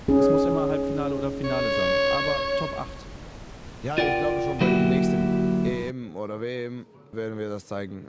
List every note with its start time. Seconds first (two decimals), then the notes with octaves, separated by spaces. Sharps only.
0.08 C#4 D#4 G#4
1.44 C#5
3.98 F4 A#4 D5 F#5 G5
4.60 D3 F#3 A#3 E4 F#4 G4